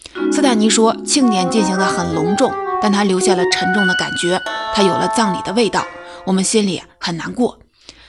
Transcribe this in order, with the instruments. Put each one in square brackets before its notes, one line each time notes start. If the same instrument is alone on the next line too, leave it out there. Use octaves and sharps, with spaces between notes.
[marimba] G#3 B3 C#4 D#4 F4 F#4
[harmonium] F#4
C4
D#4
G4
F2
G#4
G5
G4
F#4
[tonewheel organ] F#4
A#5
F#5
F#6
[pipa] A3
F3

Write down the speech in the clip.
斯坦尼说，庆典进行的很隆重，但他留下了沉重的感觉，他有了葬礼的味道。我们心里很难过。